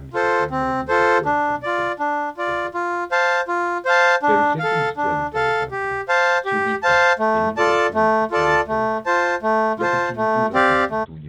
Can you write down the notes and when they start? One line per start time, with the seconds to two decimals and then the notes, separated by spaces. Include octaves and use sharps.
0.14 F4 A4 C5
0.51 C4
0.88 F4 A4 C5
1.25 D4
1.63 F4 D5
1.99 D4
2.37 F4 D5
2.74 F4
3.12 C5 F5 A5
3.48 F4
3.86 C5 F5 A5
4.23 D4
4.59 A4 F5
4.97 D4
5.34 A4 F5
5.71 G4
6.08 C5 F5 A5
6.45 G4
6.83 C5 F5 A5
7.19 A3
7.57 F4 A4 D5 A5
7.94 A3
8.31 F4 A4 D5 A5
8.68 A3
9.06 F4 C5 A5
9.43 A3
9.79 F4 C5 A5
10.17 A3
10.54 C4 G4 D5 F5
10.91 A3